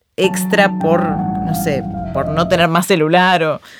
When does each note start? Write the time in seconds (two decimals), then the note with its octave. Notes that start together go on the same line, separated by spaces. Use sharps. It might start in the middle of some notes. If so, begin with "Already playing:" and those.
0.24 F#3 A5
0.51 D#3 A5
0.80 G2 G5
1.08 A1 F#5
1.37 F#3
1.50 F5
1.65 D#3
1.93 F1 F5
2.04 E5
2.15 D#5
2.21 C#3 E5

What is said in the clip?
extra por, no sé, por no tener más celular o